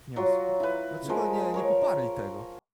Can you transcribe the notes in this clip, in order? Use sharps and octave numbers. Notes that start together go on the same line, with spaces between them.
F#3 F4 F#4
E4 B4
F3 G#3 A#4
A#4 C#5